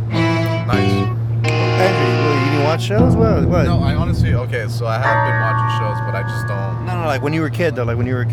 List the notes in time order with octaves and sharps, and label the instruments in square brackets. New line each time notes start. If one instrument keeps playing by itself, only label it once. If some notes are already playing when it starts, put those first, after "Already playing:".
[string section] E3 F3 E4
[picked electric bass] G2 [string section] F#4
[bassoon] D#3 [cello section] F3 F#4 [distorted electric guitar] C4 G#4 [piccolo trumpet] F4
[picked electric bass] D#1 F2 B2 E3
[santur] D4 D#4 C#5 A#5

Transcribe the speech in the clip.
Nice. Well, Andrew, you, you didn't watch shows? What? What? No, I honestly okay. So I have been watching shows, but I just don't. no, no, like when you were a kid though, like when you were a kid.